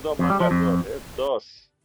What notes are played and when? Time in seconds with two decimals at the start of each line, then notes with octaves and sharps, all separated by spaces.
0.19 F2
0.30 G3
0.40 F3
0.51 F2